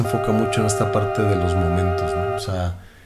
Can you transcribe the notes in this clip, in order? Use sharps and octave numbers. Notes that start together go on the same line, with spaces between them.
G4 D#5 F5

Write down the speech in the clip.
enfoca mucho en esta parte de los momentos, ¿no? O sea,